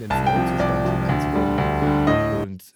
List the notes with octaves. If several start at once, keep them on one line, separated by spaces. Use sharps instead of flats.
C2 A5
G5
C3 F3
C2 D5
C3 F3
D2
D3 G3
D2
D3
G3
A2 D#5